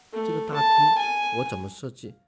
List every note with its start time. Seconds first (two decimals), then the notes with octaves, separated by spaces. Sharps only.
0.13 A3
0.54 A5
0.98 G#5